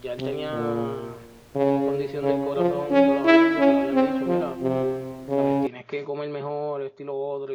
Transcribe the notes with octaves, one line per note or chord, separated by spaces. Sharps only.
C3
A#2
C#3
C#3
F3
C#4
E4
C#4
C4
F3
C3
C#3